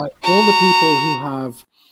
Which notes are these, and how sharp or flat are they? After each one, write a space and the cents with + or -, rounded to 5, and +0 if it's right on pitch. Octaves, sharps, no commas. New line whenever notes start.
F#4 +0 A#5 -15